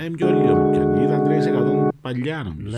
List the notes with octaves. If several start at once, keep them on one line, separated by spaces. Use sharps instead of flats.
D3 G#3 F#4